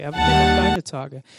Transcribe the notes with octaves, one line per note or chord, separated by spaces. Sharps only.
D#2 D#3 G3 F#5 A5